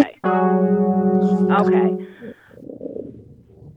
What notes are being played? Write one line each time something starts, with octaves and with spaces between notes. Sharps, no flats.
F#3 G3 F#4 G#4